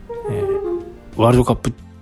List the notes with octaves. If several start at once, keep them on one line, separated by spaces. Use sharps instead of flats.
A#4
G#4
G4
G#4
F4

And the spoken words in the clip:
えーワールドカップ